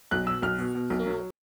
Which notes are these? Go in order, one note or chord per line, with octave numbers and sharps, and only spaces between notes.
B1 F#6
B2 E6
B1 F6
B2
B2
B1
F#3